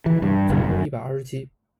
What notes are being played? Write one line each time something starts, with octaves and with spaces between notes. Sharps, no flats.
E3
G2
F#1
F#2